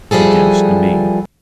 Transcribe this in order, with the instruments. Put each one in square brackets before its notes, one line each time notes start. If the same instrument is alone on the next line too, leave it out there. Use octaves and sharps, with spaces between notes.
[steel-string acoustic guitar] E3 F3 G3 G#4 A4